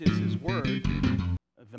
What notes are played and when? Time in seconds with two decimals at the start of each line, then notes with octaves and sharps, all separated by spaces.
0.06 G#2 F3 F#3
0.48 A#2
0.64 C3 G3
0.84 F#1 D2
1.03 F#2 A#2 G3 C4
1.18 F2